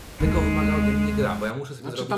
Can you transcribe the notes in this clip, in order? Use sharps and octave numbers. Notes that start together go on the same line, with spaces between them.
D#2 D#3 G#3